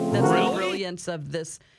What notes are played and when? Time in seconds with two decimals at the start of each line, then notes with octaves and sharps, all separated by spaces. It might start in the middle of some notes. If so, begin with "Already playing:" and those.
Already playing: C#3 F3 A3 C4
0.19 F#4 A#4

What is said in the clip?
That's Really? the brilliance of this.